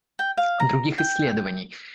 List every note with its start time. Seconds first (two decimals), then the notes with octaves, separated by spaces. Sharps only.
0.19 G5
0.37 F5
0.60 A#5
0.98 G5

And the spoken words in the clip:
других исследований.